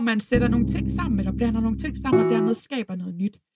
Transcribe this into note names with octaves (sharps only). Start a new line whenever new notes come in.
C2 G#2
E3 F#4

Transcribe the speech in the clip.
man sætter nogle ting sammen, eller blander nogle ting sammen, og dermed skaber noget nyt.